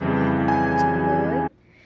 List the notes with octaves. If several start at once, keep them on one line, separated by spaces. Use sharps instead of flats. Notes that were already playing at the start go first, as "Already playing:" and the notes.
Already playing: F2 C#3 E3 G3
G#5